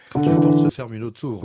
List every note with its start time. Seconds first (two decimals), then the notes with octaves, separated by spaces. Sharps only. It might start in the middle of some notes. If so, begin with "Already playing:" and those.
0.15 D3
0.26 E3
0.37 D3